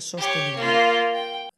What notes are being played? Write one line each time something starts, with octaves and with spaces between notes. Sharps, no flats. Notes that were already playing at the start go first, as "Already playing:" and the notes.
G4 C#5
A#3 F4
G5